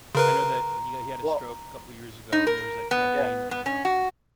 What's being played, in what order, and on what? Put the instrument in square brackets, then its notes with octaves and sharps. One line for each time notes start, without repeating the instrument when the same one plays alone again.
[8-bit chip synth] C#3 A#4 B4 [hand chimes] A#5 C6
[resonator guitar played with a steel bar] D#4
A#4
B3
B3
C#4
F#4